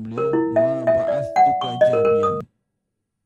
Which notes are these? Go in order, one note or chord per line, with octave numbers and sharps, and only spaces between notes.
A#4
E4
E5
E5
D5
F#5
C#6
D#5
A#4
A#4
D#6